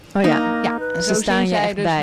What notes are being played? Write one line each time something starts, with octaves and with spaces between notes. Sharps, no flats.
A#3 D#4
B4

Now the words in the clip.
Oh ja. Ja, en zo staan zien zij dus bij.